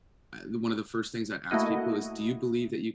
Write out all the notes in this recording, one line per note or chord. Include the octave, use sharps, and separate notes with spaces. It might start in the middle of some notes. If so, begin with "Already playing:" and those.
A3 A#3 E4 F#4 D#5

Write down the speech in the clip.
uh, one of the first things I ask people is, do you believe that you